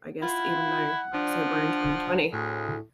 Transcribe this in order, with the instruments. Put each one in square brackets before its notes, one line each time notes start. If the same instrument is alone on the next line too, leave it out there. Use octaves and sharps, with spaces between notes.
[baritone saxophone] E4 [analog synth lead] F4 [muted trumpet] F#5
[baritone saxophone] F3 [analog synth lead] D4
[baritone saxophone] D2 [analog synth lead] A2 [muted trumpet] G#4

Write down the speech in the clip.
I guess, even though, like I said, we're in 2020.